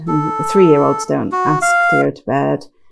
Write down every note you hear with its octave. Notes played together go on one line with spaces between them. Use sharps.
A4
F#4
F5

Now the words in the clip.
And three year olds don't ask to go to bed.